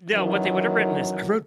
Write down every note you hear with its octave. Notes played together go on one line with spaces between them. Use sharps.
F#2 D#3 E3 F#3